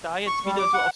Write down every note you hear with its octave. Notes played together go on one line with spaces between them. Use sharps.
C#6
G3
D6
F#5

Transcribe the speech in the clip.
da jetzt wieder so auf